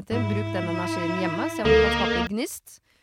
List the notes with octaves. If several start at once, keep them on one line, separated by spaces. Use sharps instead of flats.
G#2 E4
D2 A#3 A4 D#5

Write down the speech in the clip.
etter. Bruk den energien hjemme, se om du kan skape litt gnist.